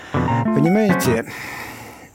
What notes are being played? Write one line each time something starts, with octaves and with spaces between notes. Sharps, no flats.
F2 B2 D3
A#2 C#3 C4 A#5
A3 F4
F#5
F#3 A3 C4 C#4 F#4 C5
F#2 B2 E3 D#4